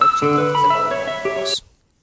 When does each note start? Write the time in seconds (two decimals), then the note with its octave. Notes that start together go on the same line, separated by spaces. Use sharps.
0.01 E6
0.22 D3
0.38 B4
0.55 B5
0.70 E5
0.91 C#5
1.08 E5
1.25 G4
1.36 C#5